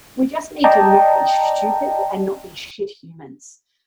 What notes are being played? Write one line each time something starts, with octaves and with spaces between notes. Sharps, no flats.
D5 D#5 G5 A5 A#5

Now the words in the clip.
We just need to not be stupid and not be shit humans.